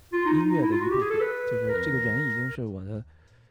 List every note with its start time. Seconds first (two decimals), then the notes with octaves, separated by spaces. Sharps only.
0.13 F4
0.25 D#4
0.39 D#4
0.51 D#4
0.61 E4
0.71 F4
0.81 F#4
0.90 G4
1.00 G#4
1.10 A4
1.20 B4
1.68 A#4